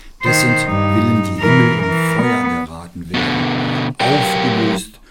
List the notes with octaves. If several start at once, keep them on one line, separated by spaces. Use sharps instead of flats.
D#3 C5
G2 D#4
E3 A#4
E3 A#4
B3
B2 D3
F#3 G4 A#4 C#5 G5